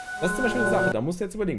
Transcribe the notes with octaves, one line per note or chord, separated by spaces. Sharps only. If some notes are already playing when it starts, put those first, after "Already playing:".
Already playing: F#5
G#3
A#2
F#3